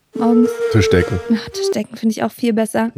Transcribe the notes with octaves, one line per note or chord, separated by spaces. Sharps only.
A4
A#4
A#4
A4
A#4
G4